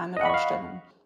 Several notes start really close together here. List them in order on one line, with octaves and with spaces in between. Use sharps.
D#5 F#5 B5 C#6 F5